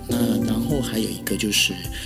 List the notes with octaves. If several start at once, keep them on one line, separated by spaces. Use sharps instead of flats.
A#1 D#2 C#4 F4 B4